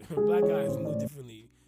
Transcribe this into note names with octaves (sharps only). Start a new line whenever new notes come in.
G#3 G#4
E3 C#5
A1 C5
D5
A2